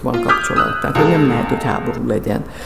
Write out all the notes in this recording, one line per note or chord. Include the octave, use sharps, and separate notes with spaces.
F4
D6 D#6 F6 G6 G#6 B6
D#6 E6 F#6
C#2 G#3 A4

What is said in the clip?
van kapcsolat. Tehát, hogy nem lehet, hogy háború legyen.